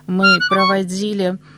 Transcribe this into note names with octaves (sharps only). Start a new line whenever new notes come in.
F6
F#6
D6
C#6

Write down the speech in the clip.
Мы проводили